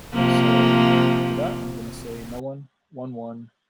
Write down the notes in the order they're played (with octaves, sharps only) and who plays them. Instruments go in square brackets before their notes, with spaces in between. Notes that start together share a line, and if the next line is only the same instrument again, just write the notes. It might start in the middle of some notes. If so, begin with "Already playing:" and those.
[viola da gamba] C3 F3 A#3